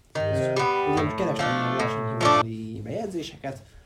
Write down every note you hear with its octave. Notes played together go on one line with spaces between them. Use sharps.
D#3
G3 B3
A2
F3 A3 D4
A2
F3 A3 D4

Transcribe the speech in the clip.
Ö, ugye most kerestem ilyen versenyhivatali bejegyzéseket,